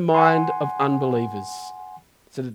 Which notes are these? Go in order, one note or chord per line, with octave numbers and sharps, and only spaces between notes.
F#5 G#5 C6